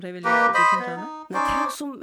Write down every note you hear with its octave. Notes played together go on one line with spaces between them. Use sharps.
A#3 G4 A#4 B4
C5 D#5 B5
B3
D#4
C#4 D#4 C5 D5